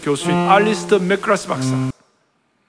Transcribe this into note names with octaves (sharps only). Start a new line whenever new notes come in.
F3
C3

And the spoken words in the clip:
교수인 알리스트 맥크라스 박사